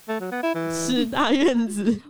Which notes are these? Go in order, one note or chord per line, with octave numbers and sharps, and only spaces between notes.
A3
F#3
B3
E4
E3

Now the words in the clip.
我是大院子。